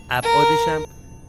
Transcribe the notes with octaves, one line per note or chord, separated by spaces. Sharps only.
A#4